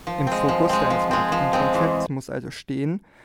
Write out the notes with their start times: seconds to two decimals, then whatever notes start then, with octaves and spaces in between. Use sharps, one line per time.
0.07 F3
0.27 G#3 C4
0.48 F3
0.69 G#3 C4
0.90 F3
1.11 G#3 C4
1.32 F3
1.53 G#3 C4
1.74 E2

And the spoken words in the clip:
Im Fokus deines Marketingkonzepts muss also stehen,